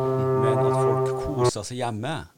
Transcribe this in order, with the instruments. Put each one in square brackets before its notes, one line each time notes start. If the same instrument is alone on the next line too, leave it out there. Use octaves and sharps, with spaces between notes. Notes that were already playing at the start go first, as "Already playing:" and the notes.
Already playing: [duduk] C3
B2